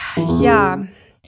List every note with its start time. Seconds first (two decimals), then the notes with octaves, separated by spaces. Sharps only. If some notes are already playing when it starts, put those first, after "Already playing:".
0.17 E3
0.28 E2
0.40 C#3